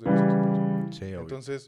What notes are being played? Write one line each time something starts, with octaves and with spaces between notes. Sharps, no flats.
C#3 E3 G3